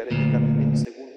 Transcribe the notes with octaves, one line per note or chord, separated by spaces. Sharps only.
D2 A#2